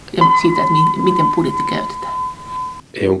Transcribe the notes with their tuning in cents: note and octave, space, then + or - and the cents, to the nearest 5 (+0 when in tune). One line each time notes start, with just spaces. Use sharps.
B5 +45